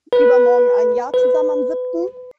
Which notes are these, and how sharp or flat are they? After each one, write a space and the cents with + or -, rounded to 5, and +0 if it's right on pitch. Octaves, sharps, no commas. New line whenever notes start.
B4 -10
B4 +30